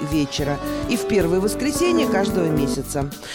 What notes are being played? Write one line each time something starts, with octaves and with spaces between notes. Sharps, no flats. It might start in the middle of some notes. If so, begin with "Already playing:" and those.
Already playing: C#4
C#4
D4
E4
G4
G4
D4
C#4
B3
A3
A3
G3
G3
A3
B3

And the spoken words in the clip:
вечера и в первое воскресенье каждого месяца.